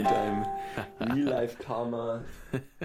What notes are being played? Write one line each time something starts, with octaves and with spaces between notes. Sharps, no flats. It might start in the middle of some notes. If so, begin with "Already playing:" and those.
F4 G4 E5 G5